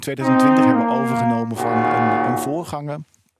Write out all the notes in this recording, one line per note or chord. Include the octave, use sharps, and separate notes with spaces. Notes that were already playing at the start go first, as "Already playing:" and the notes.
C4 D#4
A#3
D#2 A#2 C#3 F#4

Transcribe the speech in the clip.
2020 hebben overgenomen van een, een voorganger.